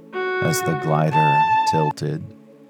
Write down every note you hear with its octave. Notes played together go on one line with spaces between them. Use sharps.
F#4
A5